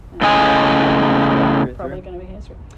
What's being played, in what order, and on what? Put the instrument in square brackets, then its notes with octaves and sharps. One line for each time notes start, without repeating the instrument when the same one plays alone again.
[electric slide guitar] A2 C#3 D#5 G#5